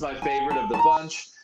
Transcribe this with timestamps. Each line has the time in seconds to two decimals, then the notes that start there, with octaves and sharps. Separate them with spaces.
0.22 G#5
0.50 A5
0.74 A5
0.79 A#5